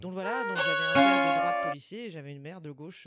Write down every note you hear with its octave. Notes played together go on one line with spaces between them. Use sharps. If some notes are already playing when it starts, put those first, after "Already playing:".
A#4
C#5 F#6
C#4 F4 F5
D5